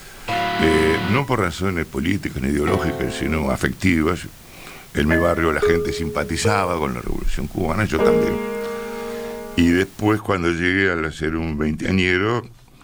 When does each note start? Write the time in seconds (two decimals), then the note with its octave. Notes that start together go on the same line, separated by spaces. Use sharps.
0.28 A2 F#3 F5 B5
2.67 A3 C4 F#4
5.11 D#5
5.62 G#4
6.45 A#4
7.99 G#3 A#3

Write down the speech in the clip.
eh, no por razones políticas ni ideológicas, sino afectivas. En mi barrio la gente simpatizaba con la revolución cubana, yo también. Y después, cuando llegué a ser un veinteañero,